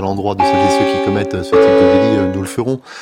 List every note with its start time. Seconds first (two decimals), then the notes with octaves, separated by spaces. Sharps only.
0.40 C#4 G4 G#5
1.52 C#4 A4 B4 D6